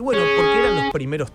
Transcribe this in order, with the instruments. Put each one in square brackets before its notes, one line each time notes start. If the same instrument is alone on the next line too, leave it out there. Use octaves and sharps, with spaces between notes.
[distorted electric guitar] C#4 [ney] G#4